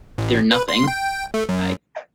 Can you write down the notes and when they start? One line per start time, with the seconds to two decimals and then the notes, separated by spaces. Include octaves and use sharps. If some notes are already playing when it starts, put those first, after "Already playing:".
0.18 A1
0.51 B4
0.68 C6
0.88 G5
1.34 A3
1.49 F#2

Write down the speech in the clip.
they're nothing. I,